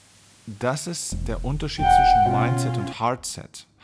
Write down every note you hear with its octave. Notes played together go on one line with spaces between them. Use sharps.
E1
E1 F#5 G5
B2 C#4 F4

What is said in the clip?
das ist der Unterschied zwischen Mindset und Heartset.